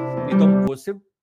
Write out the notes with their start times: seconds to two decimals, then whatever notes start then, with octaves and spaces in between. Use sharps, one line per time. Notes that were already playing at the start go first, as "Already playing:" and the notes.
Already playing: C3 D4 E4
0.17 E2
0.31 G3 G4